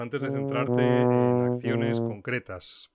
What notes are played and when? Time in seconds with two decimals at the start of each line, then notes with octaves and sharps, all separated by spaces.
0.20 C#3
0.67 B2
1.64 A#2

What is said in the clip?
antes de centrarte en acciones concretas,